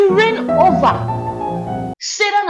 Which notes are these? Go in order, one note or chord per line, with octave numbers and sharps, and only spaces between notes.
F#3 A#4
B3
E2 E5
F#3 F5
A#2 G5
A#1 A5
A#1 A5
G#5
F3
G5
C2 F#5